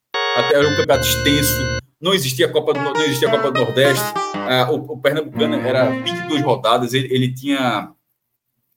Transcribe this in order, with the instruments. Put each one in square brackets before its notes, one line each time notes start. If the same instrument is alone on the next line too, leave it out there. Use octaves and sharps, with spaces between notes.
[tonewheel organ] G#4 A#4 C#5 F#5 A#5 C#6
G2 C5 F#6 A6
D2 A#2 C5 F#6
[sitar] C#4
A#4
A3
D#5
F4
G#3
G4
G2
[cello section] A#2
C4
F4